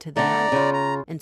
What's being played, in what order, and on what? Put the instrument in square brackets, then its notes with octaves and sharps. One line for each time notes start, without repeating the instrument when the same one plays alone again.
[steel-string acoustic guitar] D3 A3 [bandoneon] D5 A#5
[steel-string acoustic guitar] C#3 F4
[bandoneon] A#5